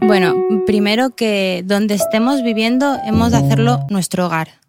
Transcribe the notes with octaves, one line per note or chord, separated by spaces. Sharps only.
F#4
E5
G5
F2
C#3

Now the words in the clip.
Bueno, primero que donde estemos viviendo hemos de hacerlo nuestro hogar.